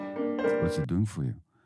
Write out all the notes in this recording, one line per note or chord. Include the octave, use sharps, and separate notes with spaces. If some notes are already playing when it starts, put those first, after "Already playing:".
Already playing: G3 D4
A#3 D4
C5
G3 A#4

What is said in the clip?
What's it doing for you?